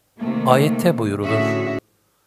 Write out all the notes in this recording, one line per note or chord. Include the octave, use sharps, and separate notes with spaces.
C3 D#3 A3 A#3
A2 D3 C#4 F#4 G#4 E5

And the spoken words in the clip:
Ayette buyurulur,